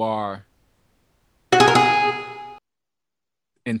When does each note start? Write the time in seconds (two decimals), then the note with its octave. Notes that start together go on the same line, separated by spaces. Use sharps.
1.52 F#4
1.60 G#4
1.68 A#4
1.75 G#4